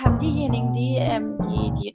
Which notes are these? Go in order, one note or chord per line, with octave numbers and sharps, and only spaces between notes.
E2 A#2 E3 A#3
B2
D4
F3 F#3 G#3
C#2 A#2 D#3